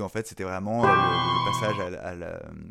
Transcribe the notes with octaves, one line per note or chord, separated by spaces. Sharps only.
B2 E3 G4 B4 C5 C6 C#6